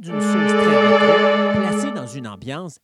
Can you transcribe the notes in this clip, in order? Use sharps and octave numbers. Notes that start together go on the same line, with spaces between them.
G#3 A4 D5